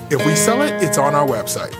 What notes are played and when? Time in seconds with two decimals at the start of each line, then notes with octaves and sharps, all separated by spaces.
0.19 G#3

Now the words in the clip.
If we sell it, it's on our website.